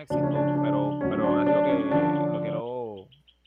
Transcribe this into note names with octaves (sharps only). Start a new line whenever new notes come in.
D2 C#3 F3 D4
C#4
D4
D4
D2 D3 F#3 C#4
D4
D4
C#4
D3 F3 D4